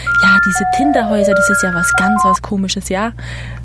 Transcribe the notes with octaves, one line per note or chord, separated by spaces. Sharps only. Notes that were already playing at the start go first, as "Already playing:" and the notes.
F6
A6
F#5
F5
D#5
D5
F6
G#6
F6
F#5
C6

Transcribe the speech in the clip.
ja, diese Tinderhäuser, das ist ja was ganz was Komisches, ja